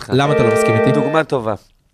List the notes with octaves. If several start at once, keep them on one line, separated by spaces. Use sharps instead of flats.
A3 G4 A#4 D#5 G5 A5